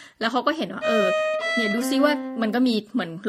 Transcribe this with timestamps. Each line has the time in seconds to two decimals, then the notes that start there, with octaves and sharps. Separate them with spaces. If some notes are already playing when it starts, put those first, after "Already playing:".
0.82 D#5
1.40 E5
1.79 C4